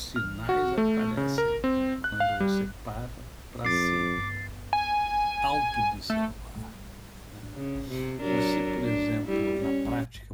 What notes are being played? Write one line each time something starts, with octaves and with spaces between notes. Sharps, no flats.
F6
F#4
A3
C#3
A#4
C4
F#6
F5
G3
F2 D6 A6 C7
G#5
A3
C#3
C3
F#3 D4 A#4
D4
G3 E4
C#4